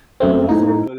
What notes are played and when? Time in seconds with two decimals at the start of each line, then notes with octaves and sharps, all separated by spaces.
0.20 F#2 A3 C4
0.49 A2 D#4